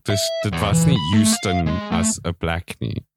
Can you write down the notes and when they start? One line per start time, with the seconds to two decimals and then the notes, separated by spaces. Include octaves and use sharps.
0.11 E5
0.53 E2
0.73 E3
0.96 B5
1.13 A3
1.33 F5
1.67 G#3
1.92 A3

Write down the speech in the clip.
Dus dit was nie Houston as 'n plek nie.